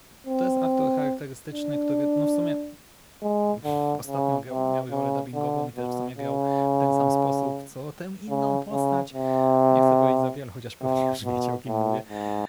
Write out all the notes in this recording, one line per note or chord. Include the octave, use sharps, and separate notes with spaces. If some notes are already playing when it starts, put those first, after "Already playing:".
C4
D4
G#3
D3
C#3
C3
C#3
D3
B2
C#3
C#3
C#3
C3
C3
B2
A2
G#2